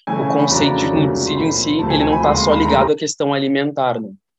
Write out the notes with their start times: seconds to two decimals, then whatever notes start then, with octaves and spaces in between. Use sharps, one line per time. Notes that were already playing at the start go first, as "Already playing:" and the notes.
0.07 C#3 E3 A3 C#4 G#5
0.39 B5
0.50 F2 C#3 F#3 A#3 D4 A#5
0.93 C#2 C3 D#3 F#3 A3
1.27 C6
1.36 A#2 F3 A#3 B5
1.79 D2 C3 F3 A3 A5
1.90 G#5
2.00 G#5
2.12 B5
2.22 D#2 D#3 G#3 C6
2.37 C6
2.51 B5
2.65 C3 E3 A3 A#5